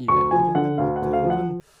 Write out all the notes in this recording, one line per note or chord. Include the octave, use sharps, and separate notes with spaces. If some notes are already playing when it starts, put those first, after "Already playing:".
D2 C#6
F3 G#5
D3 F#5
D2 F5
F#5
D2
F5
F3
F#5